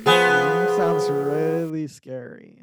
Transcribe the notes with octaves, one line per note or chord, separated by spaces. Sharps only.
F3 B3 G#4